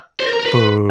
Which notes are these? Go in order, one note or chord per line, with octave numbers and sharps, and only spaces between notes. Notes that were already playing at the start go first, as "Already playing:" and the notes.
C5
A#4
A#5
A#4
B4